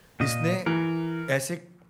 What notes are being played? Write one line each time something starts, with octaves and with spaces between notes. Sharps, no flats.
A#2 D#5
E3 A#4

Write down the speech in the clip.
इसने ऐसे